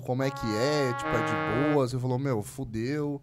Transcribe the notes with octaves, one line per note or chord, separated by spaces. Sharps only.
C#4
D#3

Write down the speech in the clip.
Como é que é? Tipo, é de boa? Você falou, meu, fudeu.